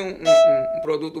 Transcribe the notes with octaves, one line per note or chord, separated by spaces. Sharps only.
E5